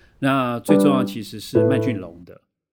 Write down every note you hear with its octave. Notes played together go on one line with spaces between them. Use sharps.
G3 D4 B4
A2 A3 E4 B4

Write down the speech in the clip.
那最重要其实是麦浚龙的。